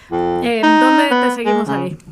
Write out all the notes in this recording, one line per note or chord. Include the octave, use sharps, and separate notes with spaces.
F2
D#4
B3
G#3
C#3